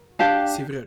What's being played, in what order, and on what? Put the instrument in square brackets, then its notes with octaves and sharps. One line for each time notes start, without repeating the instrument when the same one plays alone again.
[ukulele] D4 G4 F5 A5